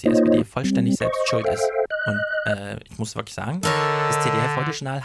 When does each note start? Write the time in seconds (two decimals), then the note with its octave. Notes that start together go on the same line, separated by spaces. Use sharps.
0.06 A#3 D#4 F4 C5 C#5 D#5
0.64 G3 C4
1.00 C5 D#5 C#6
1.44 A4 C5 E5 F5 G5
1.90 D#5 F#6
3.63 D3 D#4 A4 A#4 C#5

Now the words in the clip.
die SPD vollständig selbst schuld ist. Und äh, ich muss wirklich sagen, das CDF heute Journal